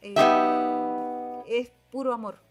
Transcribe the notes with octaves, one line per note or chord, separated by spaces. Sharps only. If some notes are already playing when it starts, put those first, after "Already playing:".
B3 D#4 G4 E5